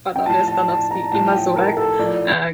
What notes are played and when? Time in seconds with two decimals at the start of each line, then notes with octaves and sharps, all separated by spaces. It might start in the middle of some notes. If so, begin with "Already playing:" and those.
0.16 G5
0.25 A2 F3 A5
0.48 A5
0.69 A5
0.91 A#5
1.12 A2 F3 A5
1.33 G5
1.56 A#4
1.77 A4
1.99 A2 F3 D5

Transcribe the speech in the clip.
panowie Stanowski i Mazurek, e,